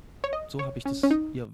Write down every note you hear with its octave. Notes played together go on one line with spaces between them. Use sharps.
C#5
D#5
C#5
C#4
C#4
D#4